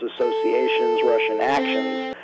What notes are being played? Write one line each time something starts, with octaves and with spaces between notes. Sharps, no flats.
A4
C4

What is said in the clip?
associations, Russian actions.